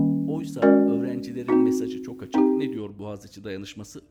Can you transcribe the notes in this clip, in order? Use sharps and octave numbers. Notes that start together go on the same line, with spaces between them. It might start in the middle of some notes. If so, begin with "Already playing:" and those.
Already playing: D#3 G3 A#3 C#4
G#3 C#4 F#4 A#4 D5
C4 D#4 F#4
C4 D#4 G4